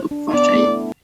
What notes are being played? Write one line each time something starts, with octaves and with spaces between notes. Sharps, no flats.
D4
B3 D5
A3
E4